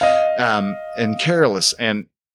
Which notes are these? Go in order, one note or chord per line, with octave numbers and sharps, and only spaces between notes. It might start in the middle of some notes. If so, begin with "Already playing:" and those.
D#5 F5